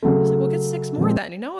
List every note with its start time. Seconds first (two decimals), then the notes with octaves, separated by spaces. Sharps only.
0.03 C#3 F#3 A3
0.98 A#2 F3 G#3 C4